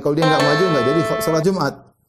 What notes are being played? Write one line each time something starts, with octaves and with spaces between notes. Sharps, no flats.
C4
A3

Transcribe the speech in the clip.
Kalau dia nggak maju, nggak jadi sholat Jumat.